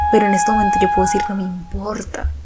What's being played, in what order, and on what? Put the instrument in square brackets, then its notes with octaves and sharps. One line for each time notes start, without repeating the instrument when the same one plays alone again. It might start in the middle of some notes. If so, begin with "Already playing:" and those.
Already playing: [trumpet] G#5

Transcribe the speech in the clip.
Pero en este momento yo puedo decir no me importa